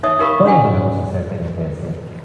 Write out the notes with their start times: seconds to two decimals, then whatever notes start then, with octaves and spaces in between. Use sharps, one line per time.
0.03 D#4 C#5 E5 D#6
0.19 D#4 G4 A#4 F5 B5 C#6
0.45 C#4 D4 F#5 G#5 D6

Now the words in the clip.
Todos debemos hacer penitencia.